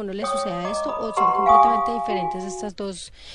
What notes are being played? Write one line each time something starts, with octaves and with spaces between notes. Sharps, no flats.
C#5 G5 D#6
D#5 A#5 D6
B5 D#6
G4 B4 F#5 A#5 C6 C#6
F5 G#5 C#6 D#6
F#4 G#5